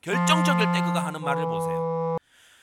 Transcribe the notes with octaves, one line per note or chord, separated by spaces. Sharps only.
F3
E3